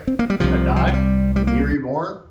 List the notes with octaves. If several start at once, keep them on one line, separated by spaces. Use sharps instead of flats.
C4
A#3
G3
C2 C3 F3
F3
F3
G3
G3
A#3